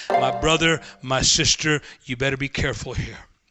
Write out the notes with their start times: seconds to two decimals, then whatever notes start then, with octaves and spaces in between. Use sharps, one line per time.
0.10 G3 C5 F5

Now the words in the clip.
My brother, my sister, you better be careful here.